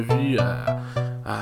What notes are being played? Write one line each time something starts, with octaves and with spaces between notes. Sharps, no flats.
B2 A4
B2 D5
B2 E5
B2 D5